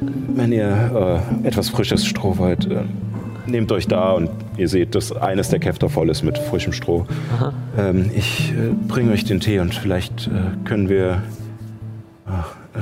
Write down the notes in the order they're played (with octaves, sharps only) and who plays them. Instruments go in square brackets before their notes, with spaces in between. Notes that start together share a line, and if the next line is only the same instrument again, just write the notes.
[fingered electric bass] B2 C#4
C4
B2
B3 C#4
B2
B2
B2
B2
B2 A3 B3
B2
B2
B2 G3 A3
B2
F#3 G#3
B2
A2 F#3 G#3
A2
A2
A2
A2
A2
A2 G3 A3
A2
A2
A2
A2
A2
B2
B2
D#3 F3
B2
B2 D3
B2
B2
B2
B2
B2
B2 D#3
B2
B2
A#2
A#2
A#2
A#2 D#3
A#2
G3 A3
A#2
A#2 G#3 A#3
A#2
A#2
A#2
A#2
A#2
A3
A2 F#3 G#3
A2
A2
A2
A2
A2
A2
A2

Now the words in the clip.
wenn ihr äh, etwas frisches Stroh wollt, äh, nehmt euch da und ihr seht, dass eines der Käfter voll ist mit frischem Stroh. Ähm, ich äh, bringe euch den Tee und vielleicht äh, können wir äh,